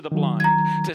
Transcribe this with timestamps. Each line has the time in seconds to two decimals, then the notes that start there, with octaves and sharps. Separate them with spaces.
0.12 D#3 F#3
0.40 A#5 G#6